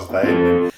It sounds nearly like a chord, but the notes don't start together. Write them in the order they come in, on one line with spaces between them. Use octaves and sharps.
C4 F4 A4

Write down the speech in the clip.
sitä ennen